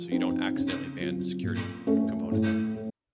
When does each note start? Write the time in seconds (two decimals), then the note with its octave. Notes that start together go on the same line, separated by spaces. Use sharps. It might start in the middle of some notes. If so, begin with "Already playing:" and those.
Already playing: F3
0.12 C4 D#4
0.55 C#3
1.00 F#3 C4 F4
1.43 A#2
1.87 A3 C#4 A4
2.32 A2
2.75 A3